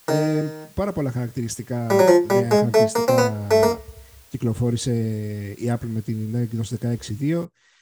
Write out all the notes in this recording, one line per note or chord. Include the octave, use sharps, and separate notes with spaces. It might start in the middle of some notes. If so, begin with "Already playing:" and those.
D#3
G3
F#3
F3
G3
G#3
A3
A#3
C4
B3
A3
A#3